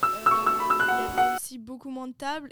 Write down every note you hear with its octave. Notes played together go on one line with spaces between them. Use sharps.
E6
E6
C#6
E6
B5
E6
F#6
F#5
F#5